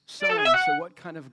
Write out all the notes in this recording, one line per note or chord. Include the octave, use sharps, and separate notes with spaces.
D5
A4
G#4
E5
F#5